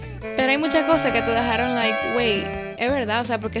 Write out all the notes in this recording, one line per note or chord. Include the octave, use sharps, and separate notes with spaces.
A3
C#4 E5 G5
C#5
G3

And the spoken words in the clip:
pero hay muchas cosas que te dejaron like, wait, es verdad, o sea, ¿por qué